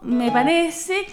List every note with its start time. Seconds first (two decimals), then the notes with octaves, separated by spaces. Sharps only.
0.11 A3
0.27 D#3 G#5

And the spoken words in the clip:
me parece,